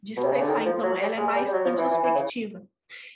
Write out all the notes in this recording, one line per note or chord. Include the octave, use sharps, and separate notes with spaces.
B2
C3
C#3
D3
D#3
F3
F#3
G3
G#3
G3
G3
F#3
F3
E3
E3
E3
C#3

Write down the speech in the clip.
de expressar, então ela é mais introspectiva.